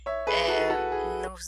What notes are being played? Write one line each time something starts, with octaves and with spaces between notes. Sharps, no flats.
C#5 E5
G#4 B4
F#4 A4
F#4 A4
G#4